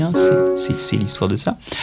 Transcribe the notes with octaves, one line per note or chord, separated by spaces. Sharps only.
C#4 F#4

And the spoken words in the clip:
Hein, c'est l'histoire de ça.